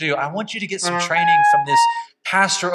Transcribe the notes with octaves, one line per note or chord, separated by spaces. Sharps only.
F3
G#5
A#5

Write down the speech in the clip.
do I want you to get some training from this pastor